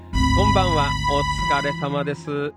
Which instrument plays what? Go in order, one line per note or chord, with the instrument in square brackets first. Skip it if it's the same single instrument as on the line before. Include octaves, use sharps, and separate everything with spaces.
[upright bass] G#1 D2 [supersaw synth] B5
[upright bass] E3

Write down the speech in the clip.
こんばんは。お疲れ様です。